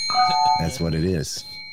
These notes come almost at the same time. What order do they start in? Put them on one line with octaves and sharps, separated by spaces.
D#6 F#5 F#6 A5